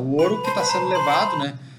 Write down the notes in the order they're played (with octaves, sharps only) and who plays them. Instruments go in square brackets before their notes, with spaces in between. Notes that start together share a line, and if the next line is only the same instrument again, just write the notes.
[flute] B4 [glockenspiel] B5
[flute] C5 [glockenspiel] A5
[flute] B4
[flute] C5 [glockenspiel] A#5
[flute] C5 [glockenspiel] C6
[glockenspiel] B5